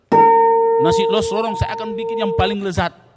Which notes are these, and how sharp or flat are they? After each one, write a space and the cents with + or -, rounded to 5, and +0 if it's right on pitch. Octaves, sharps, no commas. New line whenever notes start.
A#4 -35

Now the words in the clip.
Nasi los lorong saya akan bikin yang paling lezat.